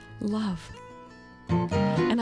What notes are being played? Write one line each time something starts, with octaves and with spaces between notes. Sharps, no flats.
A#2 F3 A4
C#3 G3 A#3 A#4 D#5
B3 D4 F4 F#4 A#4 B4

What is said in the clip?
love. and